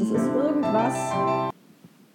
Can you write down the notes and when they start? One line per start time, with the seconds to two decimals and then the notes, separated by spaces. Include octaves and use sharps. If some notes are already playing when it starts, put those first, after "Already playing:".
Already playing: C6
0.14 D3 G3 C4 E4
0.63 C3 G3 E4 E5 A5
0.79 D5 G5
0.95 E5 A5
1.11 C3 G3 E4 G5 C6
1.27 E5 A5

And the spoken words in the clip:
Das Mhm. ist irgendwas,